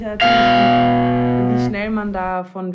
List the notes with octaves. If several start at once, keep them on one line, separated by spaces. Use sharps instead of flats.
B2 F5